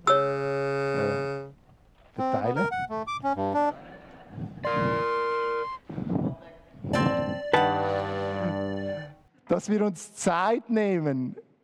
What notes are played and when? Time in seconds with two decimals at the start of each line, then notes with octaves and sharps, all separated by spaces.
0.07 C#3 C#5 E6
2.19 C4
2.43 B3
2.55 A#4
2.71 F#5
2.89 A3
3.07 D6
3.23 C#4
3.36 G2
3.54 D4
4.65 A#4 D5 C6
6.93 C4 D5 A5
7.53 G2 D#3 B4 F#5 A5